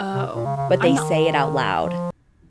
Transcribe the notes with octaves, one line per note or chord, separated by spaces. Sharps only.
C3
A#2
C#3
C#3
C3
C#3
D#3
F3